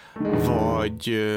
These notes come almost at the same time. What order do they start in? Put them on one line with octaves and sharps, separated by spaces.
A3 D#3 G#3 D3 E2